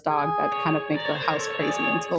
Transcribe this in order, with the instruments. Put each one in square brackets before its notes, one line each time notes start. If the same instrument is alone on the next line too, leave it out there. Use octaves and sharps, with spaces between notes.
[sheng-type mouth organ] G#4 G#5
[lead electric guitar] C#5
[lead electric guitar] D5 [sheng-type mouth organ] A#5
[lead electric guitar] C#5
C5
[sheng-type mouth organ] A#4 A#5 [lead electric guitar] C#5
[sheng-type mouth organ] A4 A5 [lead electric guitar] C#5
[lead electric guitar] C#5
[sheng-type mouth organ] G#4 G#5 [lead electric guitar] D5
[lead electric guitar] C#5
[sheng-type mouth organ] G#4 G#5
G#5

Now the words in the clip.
dog that kind of make the house crazy until